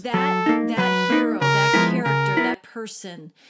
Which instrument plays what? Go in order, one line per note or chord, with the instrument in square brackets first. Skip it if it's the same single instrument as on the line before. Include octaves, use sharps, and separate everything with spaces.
[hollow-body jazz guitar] F#3 [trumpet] A4
[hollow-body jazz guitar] A#3 D#4
[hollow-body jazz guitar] F#3 [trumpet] B4
[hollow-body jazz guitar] A#3 D#4
[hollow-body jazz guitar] C#3 [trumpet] A#4
[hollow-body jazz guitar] F3 G#3 B3 E4
[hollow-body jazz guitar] C#3 [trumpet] A#4
[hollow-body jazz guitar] B3 E4